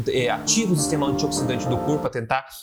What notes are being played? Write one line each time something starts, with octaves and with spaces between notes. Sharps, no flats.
D#3 A3 D4
D#3 A3 D4
D#2 D3 G3 D4 F4
D#2 D3 G3 D4 F4
G2 F3 A#3 D#4 A4
G2 F3 A#3 D#4 A4